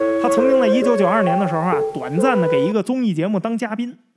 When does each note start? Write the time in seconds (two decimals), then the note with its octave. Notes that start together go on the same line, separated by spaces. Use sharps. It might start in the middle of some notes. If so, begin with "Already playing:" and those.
Already playing: E4 A4 C#5
0.37 A4 C5
0.73 D5
0.82 G#4 C#5
1.27 G5
1.73 A4
2.18 A4 C5
2.22 B4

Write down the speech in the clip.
他曾经在一九九二年的时候啊，短暂的给一个综艺节目当嘉宾。